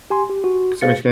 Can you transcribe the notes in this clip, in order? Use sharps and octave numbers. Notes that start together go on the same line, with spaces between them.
G4 G#5 C6
G4
F#4
G#4 C5 F5 A6 C#7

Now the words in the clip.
principalmente quem